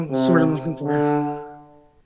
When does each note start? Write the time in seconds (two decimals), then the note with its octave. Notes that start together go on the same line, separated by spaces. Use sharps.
0.11 C3
0.84 D3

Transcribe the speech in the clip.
what's the word I'm looking for?